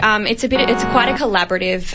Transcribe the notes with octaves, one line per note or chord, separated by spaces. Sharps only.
F#3 G#3 A#3 F#4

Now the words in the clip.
um, it's a bit, it's quite a collaborative.